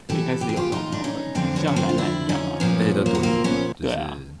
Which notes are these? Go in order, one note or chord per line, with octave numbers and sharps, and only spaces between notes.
A2 E3 G4 A4
G4
G#4
F4 G4
D#4 F4
D4
C#4 D#4
F2 D3 F3 C4 D4
B3 C#4
C#4
C4 D4
F4
D4 E4
C#4 D#4
A#2 F3 B3 C#4
A#3
B3
A#3 C4
B3 C#4